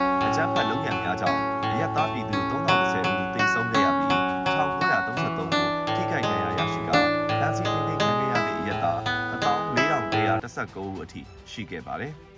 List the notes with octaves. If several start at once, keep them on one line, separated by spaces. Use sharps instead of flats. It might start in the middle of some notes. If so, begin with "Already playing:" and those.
Already playing: F#3 C#4
A2
A3
F#3
C#4
A2
A3
C#4
F#3
F#3
F#4
C#4
F#3
F#3
F#4
E3
D4
A2
G#3
E3
D4
A2
G#3
G#3
E4
A2
B3
G#3
E4
A2